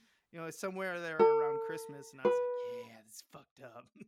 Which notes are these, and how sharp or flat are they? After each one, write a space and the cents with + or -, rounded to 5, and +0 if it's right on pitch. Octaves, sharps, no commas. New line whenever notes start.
A4 +40
B4 -10